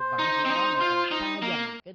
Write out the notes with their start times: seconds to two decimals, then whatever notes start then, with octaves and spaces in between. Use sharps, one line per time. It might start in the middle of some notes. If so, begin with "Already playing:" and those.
Already playing: C5
0.19 D#4
0.45 C4
0.50 D#4
0.81 F4
1.11 D#4
1.42 A#3